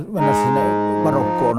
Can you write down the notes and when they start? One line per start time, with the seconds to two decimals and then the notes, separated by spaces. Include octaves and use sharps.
0.18 G#3 D#4
0.56 G#2
0.95 F3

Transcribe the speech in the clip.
mennä sinne Marokkoon